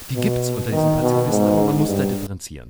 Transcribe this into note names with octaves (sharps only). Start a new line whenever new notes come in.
B2
D#3
B2
G#2
G2